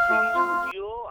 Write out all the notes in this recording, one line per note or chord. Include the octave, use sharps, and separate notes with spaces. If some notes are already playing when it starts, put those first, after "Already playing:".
Already playing: F5
A3
C4 F4